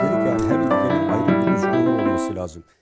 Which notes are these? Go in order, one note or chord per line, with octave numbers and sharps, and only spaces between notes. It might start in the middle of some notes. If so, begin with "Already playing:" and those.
Already playing: G3 E5
A2
A2
C4
G2 D5
G2 E4
G2 E4
G3 E4
G3
A2 G4
E4
C4
E4
C4